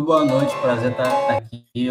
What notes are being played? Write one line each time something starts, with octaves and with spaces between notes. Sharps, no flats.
D#4
D4
C#4
D3 F3 A3 C4
C4
C#4